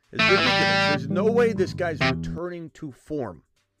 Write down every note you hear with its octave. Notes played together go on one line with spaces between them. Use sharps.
A1 A3
G3
E3
G3
A1
G3
G1
E2 C3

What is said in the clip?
It's ridiculous. There's no way this guy's returning to form.